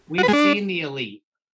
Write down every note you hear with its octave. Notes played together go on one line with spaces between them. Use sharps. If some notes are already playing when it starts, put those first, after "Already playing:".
F#4
B4
G#3
D4